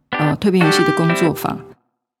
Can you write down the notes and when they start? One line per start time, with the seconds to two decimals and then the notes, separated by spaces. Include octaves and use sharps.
0.13 B3 D4 G4
0.61 G3 D4 F#4 G4 A4
1.09 G3 C4 E4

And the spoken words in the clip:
呃蜕变游戏的工作坊。